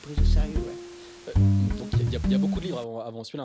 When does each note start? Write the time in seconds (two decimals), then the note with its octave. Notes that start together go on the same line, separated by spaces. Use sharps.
0.17 D#1
0.40 G#3
0.56 F4
1.35 G2
1.70 G#3
1.93 A#2
2.07 D#2
2.24 G3
2.55 E3